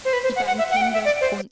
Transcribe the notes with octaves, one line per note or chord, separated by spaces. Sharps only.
C5
B4
C5
F#5
F#5
E5
F#5
G5
F#5
E5
D5
C5